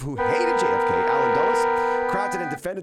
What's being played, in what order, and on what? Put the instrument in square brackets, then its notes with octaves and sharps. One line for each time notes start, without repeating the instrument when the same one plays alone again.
[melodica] B3 B4 G5 [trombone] A#4